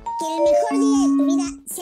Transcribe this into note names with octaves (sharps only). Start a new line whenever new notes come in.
A#5
D5
F5
C#4